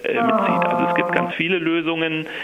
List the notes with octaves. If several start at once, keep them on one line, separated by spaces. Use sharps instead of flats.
A#3
A3
G3
F3
F3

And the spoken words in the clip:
äh, mitzieht. Also es gibt ganz viele Lösungen,